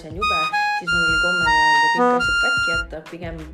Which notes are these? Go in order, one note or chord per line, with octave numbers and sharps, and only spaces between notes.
D#6
G#5
F6
A#5
B3
F6